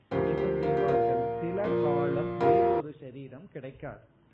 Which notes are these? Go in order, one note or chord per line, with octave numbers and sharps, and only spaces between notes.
D2 C3 F3 A#3 G4 C5
G4 C5
F4 A#4
G4
A#2 A#3 F4 A#4
A#2 F3 A#3
F2 C3 F3 A#3 F4 A#4